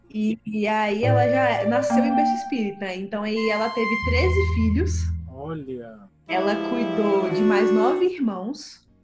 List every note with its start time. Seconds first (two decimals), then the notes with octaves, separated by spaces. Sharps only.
1.03 A2 D5
1.90 A#3 G5
3.38 C6
4.02 E2 G#2
6.29 G2 F3 G3 G#3 E4
7.29 D4 F#4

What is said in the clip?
e? E aí ela já nasceu em berço espírita. Então aí ela teve 13 filhos. Olha. Ela cuidou de mais nove irmãos.